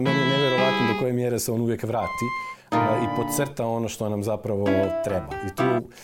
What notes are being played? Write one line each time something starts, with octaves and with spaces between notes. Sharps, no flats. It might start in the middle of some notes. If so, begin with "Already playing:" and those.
B1 E3 A3 E4
G3 G#4
C6
A#2 D3 D#4 F4 A#4 B5
C#4 E4
E4
A2
G4
G3 B3 E4 F4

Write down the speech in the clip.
meni je nevjerojatno do koje mjere se on uvijek vrati e, i podcrta ono što nam zapravo treba. I tu